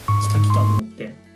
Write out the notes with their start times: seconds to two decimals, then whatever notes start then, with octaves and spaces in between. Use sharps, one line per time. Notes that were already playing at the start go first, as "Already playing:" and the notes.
0.08 G#2 C#6
0.36 G#2
0.50 C6